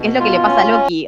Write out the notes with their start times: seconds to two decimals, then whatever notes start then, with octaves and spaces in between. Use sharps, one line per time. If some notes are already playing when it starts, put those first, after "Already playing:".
Already playing: B2
0.20 F4
0.46 C#4
0.72 C#4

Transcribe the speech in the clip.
que es lo que le pasa a Loki,